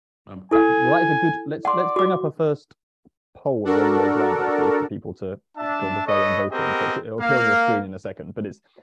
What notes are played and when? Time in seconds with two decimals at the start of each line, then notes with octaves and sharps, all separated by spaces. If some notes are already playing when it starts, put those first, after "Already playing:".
0.51 E4 A4 G#5
1.65 D5 F#5 C6
1.96 F#4 D6
3.64 D4 F#4 A4 A#4
5.58 D4 E5 A5
6.07 A4 B4 C#5 D#5
6.51 B3 C4 G4 G#4 A#4 D#5
7.21 A#3 F5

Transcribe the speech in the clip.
Um, that, well, that is a good. Let's let's bring up a first poll along those lines actually for people to go on to slide and vote on. So it should, it'll appear on your screen in a second, but it's